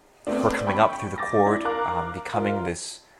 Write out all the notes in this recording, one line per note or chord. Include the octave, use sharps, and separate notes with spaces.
A3 B3 C4 D4
G5 B5 C#6
D6 A6 A#6
D4 E4
A#4 F5 A#5 D6 F#6
F4 A#4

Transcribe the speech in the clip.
her coming up through the court, um, becoming this